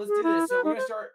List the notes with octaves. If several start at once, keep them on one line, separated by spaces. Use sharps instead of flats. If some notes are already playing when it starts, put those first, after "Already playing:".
G#4
E4
B4
D#4
C5